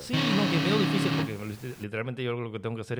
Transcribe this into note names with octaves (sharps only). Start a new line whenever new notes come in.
D#3 C#4